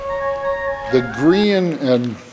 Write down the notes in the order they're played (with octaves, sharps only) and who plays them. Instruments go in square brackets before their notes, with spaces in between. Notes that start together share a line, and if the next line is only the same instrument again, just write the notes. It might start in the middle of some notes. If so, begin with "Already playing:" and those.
Already playing: [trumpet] C#5
[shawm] A#5
G#5
A#5
G#5
F5
G#5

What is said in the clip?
The green and